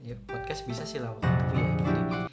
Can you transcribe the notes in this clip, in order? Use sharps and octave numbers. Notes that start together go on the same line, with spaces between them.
G4
A3
A#1 F2 C3 F#3 F#5 A#6
D3 G#4 C#7
F#3 D4 E4 F#4 G4
F#5 C6 D6